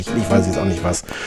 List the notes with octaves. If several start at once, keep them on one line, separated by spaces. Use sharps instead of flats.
E2 C#3 E3 G#3 A#3
G#3
A#3
G#3
C#3 E3 G#3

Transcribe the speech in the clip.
Ich, ich weiß jetzt auch nicht was.